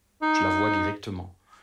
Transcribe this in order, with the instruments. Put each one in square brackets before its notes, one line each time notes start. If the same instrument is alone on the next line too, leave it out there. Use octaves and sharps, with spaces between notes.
[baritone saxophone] D#4